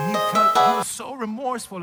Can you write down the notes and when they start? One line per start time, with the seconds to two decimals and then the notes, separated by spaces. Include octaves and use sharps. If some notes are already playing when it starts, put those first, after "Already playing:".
Already playing: G#4 C5
0.14 D#5
0.35 E5
0.55 G#4 B4 D5 E5 F#5